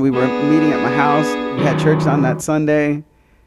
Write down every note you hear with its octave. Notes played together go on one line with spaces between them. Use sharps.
B3 D4 G#4
D#3 F#3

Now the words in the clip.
We were meeting at my house. We had church on that Sunday,